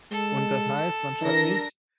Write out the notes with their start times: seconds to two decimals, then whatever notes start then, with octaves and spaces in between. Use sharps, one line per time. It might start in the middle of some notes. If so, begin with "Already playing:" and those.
0.11 G#3 A4
1.21 E3 D4 A#4 A#6